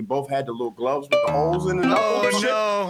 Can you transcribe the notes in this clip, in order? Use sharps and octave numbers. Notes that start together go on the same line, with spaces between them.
D5
D#2
C4
C#5
B4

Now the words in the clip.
both had the little gloves with the holes in the knuckles. Oh, and shit. no.